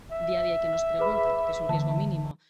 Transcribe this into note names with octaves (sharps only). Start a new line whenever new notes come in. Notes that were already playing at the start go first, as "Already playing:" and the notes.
E5
G#4 B4 B5
D3 E3 A#3 A5